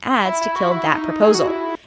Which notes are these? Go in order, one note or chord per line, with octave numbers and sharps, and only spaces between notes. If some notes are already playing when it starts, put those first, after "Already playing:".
E4
E4
F#4
E4
D#4
G#4
F#4
E4